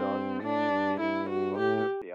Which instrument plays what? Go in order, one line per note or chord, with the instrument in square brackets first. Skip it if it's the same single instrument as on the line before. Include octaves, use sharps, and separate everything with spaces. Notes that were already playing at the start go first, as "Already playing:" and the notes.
Already playing: [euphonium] G2 [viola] C4
[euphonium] A2 [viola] D4
[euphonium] G2
[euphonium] G2 [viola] E4
[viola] F#4
[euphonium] A2 [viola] G4